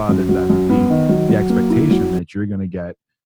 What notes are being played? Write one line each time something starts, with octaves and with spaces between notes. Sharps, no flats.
F#2
F#3
F#2
B3
D#3
F#3
F#3
A#3
E4
F#3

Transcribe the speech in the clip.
out as that being the expectation that you're going to get